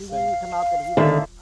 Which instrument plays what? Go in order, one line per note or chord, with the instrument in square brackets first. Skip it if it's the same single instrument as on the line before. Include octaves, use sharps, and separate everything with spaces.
[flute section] F5
[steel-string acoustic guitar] D3 [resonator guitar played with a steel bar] D#3 E5